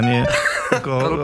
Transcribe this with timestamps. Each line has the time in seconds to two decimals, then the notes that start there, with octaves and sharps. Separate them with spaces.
0.03 F#5
0.14 A#5
0.25 D5